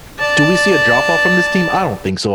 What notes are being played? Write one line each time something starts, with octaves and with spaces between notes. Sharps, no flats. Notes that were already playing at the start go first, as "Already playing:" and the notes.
D5 A5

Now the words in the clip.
do we see a drop off from this team? I don't think so.